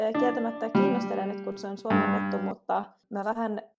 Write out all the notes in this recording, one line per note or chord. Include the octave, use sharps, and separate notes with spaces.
D4
G3
G2